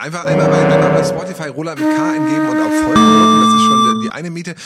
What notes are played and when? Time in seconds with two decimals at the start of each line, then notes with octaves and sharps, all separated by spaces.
0.24 E2 A#2 D3 D#3 F#3 C4 C#4 C#5
1.78 D#4
2.96 A3 D6